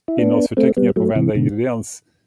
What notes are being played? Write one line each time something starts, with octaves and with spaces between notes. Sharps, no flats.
E4
B3 D4
A3 C4
G3 B3
F#3 A3
C3 E3
B2 D3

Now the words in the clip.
innehållsförteckningar på varenda ingrediens,